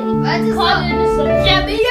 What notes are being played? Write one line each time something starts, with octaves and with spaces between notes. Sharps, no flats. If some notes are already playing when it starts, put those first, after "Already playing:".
Already playing: A3 A4
D3
A3
D2
D2
C4 A4
D2
E5
C3 D5
D4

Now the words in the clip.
Warte, so. Colin ist einfach. Ja, mir